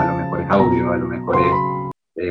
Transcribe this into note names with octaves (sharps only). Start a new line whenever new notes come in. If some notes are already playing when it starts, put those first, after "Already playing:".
Already playing: C#3 F3 A5
B2 F#3 A#5
C#3 F#3 C6
C6
B5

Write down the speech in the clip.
a lo mejor es audio, a lo mejor es eh,